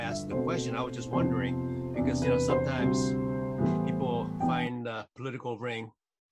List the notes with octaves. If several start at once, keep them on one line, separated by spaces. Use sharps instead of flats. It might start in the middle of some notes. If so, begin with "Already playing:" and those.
Already playing: G2 D3 F3
E5
B2 A3 C4 C5
F2 C3 F3 B3 C5
E2 C3 E3 B3 D4 D5
B4
C5
D2 C3 G3 C4
A2 E3 G3 B3
E3 B3 D4 G5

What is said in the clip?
asking the question. I was just wondering because you know sometimes people find the political ring